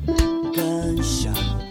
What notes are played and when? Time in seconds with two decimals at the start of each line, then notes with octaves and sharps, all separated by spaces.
0.08 E4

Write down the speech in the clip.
更小，